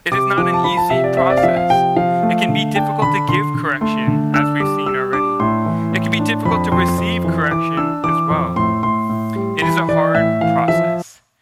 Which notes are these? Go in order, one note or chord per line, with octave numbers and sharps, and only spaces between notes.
C3 D6
F3 D6
A5
F3 B5
A5
C3 E5
D5
C4 E5
D5
F5
F3 E5
F5
C3 G5
F3 F5
A3
D3
D4 G5
D3 B5
D3 C6
D3
A3 C6
D3
D4 E6
G3 D6
G3 E6
D4 D6
A2 C6
E3
A2
D4
F2 B5
F2 C6
F2
E3
E3 D6
D4 E6
E3 D6
F2
A2 C6
A2 C6
A2
G3
E3 B5
E3 D5
A2 E5
E3 F5
F3 E5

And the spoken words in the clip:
It is not an easy process. It can be difficult to give correction, as we've seen already. It can be difficult to receive correction as well. It is a hard process,